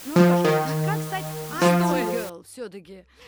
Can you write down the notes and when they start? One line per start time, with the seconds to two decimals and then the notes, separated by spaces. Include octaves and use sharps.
0.16 F3
0.45 D#3
1.62 F3